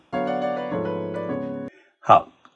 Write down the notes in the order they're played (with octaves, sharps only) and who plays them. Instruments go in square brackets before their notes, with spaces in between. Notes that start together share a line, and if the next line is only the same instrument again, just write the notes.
[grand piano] D3 F#3 B3 [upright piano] C#5 F5
[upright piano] D5 F#5
D5 F#5
B4 D5
[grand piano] G#2 F3 A3 F4 [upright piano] C#5
[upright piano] B4
B4 D5
[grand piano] C#3 G#3 B3 [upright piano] C#5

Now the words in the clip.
好，